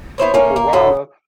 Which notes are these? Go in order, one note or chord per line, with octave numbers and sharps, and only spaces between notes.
B3 E4 C5 C#5
A3 A#3 C#4
A#3
A2 D3 F#3 A4